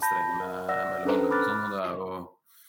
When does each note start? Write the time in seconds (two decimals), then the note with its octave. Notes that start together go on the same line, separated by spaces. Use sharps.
0.02 A5 B5 G6 A#6
0.40 A#4
0.68 D5 E5 F#5 E6 A#6
1.05 C#4 D4 A4 B4 C5 A#5
1.31 B5 D6 F6 F#6 A6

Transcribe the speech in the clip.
streng med, mellom leverandøren og sånn. og Det er jo